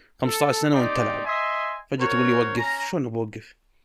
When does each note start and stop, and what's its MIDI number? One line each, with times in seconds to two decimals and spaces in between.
0.23 0.63 69
0.72 1.21 60
0.72 1.21 63
0.72 1.21 67
0.72 1.21 74
1.25 1.76 75
1.25 1.76 76
1.25 1.76 80
1.25 1.76 84
1.99 2.52 66
1.99 2.52 70
1.99 2.52 72
1.99 2.52 73
2.56 2.87 61
2.56 2.87 82